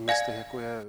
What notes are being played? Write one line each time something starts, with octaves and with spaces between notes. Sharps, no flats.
D5 F5 G#5 G#6 A#6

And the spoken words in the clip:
městech, jako je